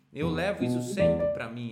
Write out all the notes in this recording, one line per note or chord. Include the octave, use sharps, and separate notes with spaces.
E2
B2
E2 D5
D5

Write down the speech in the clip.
Eu levo isso sempre para mim.